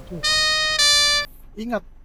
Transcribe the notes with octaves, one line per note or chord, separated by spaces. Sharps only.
D#5
D5